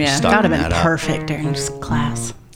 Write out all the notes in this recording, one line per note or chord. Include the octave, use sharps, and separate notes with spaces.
A#3
D#3
C#3
A#2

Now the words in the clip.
Yeah. Stop. That would have been that up. perfect during class.